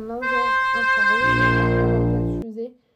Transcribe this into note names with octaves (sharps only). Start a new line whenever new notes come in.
C5
A#1